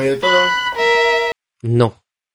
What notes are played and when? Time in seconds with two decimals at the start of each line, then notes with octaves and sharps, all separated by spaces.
0.22 B5 F#6
0.75 A#4 E5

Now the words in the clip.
y de todo. No,